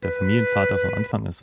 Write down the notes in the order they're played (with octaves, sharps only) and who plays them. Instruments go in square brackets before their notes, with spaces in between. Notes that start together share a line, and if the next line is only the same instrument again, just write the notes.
[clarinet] B4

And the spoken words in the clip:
der Familienvater vom Anfang ist.